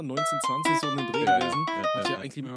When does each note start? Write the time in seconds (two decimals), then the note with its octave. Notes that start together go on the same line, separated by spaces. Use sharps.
0.17 E5
0.44 C6
0.65 E4
0.83 D5
0.98 F4
1.14 A#4
1.27 F#5
1.41 F4
1.52 C#6
1.67 E4
1.83 D#5
2.05 F4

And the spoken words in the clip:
19, 20, so in den Dreh Ja, ja, gewesen. ja, Hat ja, ja, eigentlich ja.